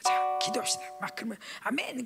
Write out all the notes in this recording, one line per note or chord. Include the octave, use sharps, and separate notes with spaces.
F#4 D5 B5